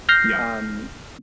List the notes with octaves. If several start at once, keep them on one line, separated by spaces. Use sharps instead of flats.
F6 G6 A#6 C7